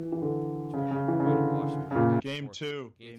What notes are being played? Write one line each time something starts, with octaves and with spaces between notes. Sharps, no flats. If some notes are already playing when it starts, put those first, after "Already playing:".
Already playing: E3
E3
D3
C#3
C#3
E3
C#3
D3
C#3
A#2